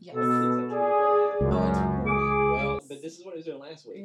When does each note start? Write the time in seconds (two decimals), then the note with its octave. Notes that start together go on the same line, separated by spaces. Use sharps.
0.14 B2 A4
0.71 G#4 D5
1.41 C#2 F#2
2.06 G#4 D6